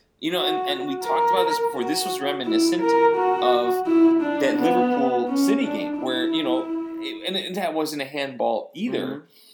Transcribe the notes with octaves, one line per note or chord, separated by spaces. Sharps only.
F#4
A#4
F#4
E4
A#4
F#4
E4
D4
B3
C#4
D4
E4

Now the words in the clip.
You know, and, and we talked about this before. This was reminiscent of that Liverpool City game where, you know, it, and, that wasn't a handball either, Mhm.